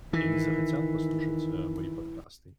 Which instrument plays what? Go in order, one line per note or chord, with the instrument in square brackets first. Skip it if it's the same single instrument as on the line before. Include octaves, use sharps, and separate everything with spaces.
[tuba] D#3 [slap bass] E3